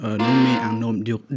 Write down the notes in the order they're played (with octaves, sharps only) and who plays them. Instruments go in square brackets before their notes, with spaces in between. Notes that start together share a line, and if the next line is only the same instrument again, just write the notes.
[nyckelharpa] A#3 [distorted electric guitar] C4 D4 [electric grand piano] F4 [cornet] A#5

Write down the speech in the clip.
nommé un homme